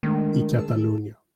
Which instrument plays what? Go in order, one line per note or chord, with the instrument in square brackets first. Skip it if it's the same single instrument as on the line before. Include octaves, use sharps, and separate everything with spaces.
[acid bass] D#3 [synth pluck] G#3 A3 D4
[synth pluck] G#4 A5 E6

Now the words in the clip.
i Katalonien.